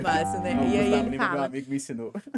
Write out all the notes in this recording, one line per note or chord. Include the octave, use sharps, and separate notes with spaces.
G2 G5
E2 A#3 B3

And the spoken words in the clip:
o máximo, né? Não, o e aí Gustavo ele Lima, meu fala, amigo, me ensinou.